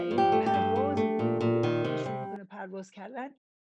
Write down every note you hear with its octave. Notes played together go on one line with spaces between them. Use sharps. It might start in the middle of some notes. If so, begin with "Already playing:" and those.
Already playing: F3
G2
G4
A3
G4
G2
A3
A3
A#2
A#2
D#3
C3
G3